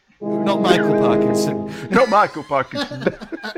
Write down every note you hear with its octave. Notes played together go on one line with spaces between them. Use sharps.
C3 D#3 G#3 E4 G#4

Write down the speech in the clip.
Not Michael Parkinson, Not Michael Parkinson.